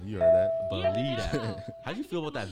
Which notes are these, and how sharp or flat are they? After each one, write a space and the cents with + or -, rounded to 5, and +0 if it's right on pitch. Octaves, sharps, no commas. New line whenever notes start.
E5 -10
E5 +10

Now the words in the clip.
You heard that? Believe Yeah, that. How do you feel about that